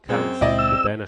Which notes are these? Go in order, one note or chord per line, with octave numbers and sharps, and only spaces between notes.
F#2 G#3 C4
C#2 A#2 G#3 E4 D5 D#5
E6